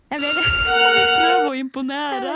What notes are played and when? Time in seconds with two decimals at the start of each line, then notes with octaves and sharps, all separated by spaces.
0.20 F6
0.66 A#4 F#5